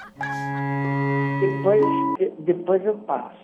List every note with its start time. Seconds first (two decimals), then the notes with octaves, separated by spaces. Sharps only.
0.21 C#3 G#5 G#6
0.85 G#4
1.80 C#4 E4 B5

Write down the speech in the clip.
Depois, de- depois eu passo.